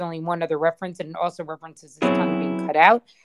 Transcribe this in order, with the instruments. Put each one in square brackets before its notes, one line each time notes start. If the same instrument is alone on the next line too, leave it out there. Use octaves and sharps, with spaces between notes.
[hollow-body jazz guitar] F#3 B3 C4 E4 G#4